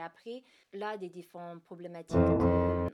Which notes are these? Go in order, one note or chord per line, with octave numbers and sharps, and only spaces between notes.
F2 E3
F2